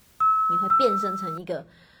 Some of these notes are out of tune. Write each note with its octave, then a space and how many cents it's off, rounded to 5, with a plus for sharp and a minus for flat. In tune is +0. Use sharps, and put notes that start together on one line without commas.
E6 -30
E6 +15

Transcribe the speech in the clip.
你会变身成一个